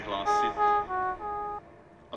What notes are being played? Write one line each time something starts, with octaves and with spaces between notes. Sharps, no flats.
G#4
G#4
F#4
G#4